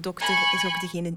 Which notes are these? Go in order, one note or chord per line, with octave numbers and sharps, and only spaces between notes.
G#5 B5 C#6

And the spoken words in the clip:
dokter is ook degene...